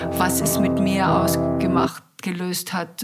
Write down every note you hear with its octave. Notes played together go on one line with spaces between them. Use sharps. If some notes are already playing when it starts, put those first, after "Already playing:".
Already playing: F2 C3 E3
F2 C3 E3
F2 C3 E3
C3